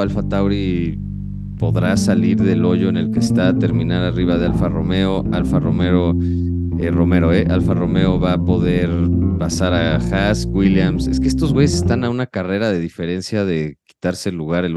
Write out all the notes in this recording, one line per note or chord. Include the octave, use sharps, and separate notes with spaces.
G1 G2
A1 A2
A3
G2 G3
A#3
A2 A3
A2 A3
A#2 A#3
A#2 A#3
C3 C4
A2 A3
A#1 A#2
C2 C3
A#1 A#2
A1 A2
F2
G1 G2
G2
A1 A2
C2 C3
D2 D3
A1 A2
F2
E2
F2
E2
F2
A1 A2
A#1 A#2
A1 A2
G1 G2
E2
F2
A1 A2
G1 G2
E2
F2
A2
G2
F2
E2
E2
F2
A1 A2
A#1 A#2
G3
F3
E3
D3
C2 C3
D2 D3
E3
F2 F3
F2 F3
G2 G3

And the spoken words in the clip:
Alfa Tauri podrá salir del hoyo en el que está, terminar arriba de Alfa Romeo. Alfa Romero, eh, Romero, ¿eh? Alfa Romeo va a poder pasar a Haas, Williams. Es que estos güeyes están a una carrera de diferencia de quitarse el lugar el